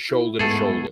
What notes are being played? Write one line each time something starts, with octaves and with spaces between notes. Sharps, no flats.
E4
G#2 A3 B3 G#4 A4